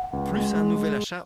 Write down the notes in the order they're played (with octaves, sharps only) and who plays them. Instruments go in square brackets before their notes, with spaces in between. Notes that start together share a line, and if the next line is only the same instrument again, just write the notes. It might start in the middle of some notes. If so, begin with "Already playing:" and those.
Already playing: [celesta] F#5
[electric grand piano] C#2
G#3
G#3
G#3